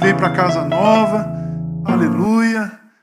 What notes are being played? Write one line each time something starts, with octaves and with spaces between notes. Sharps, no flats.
E2 C#3 E3 F5
F5
E5
E5
D#5
E5
A2 F3 A#3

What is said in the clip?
veio para casa nova, aleluia,